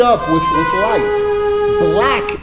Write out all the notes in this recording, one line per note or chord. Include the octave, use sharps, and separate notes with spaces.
C5
B4
G#4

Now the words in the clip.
up with, with light. Black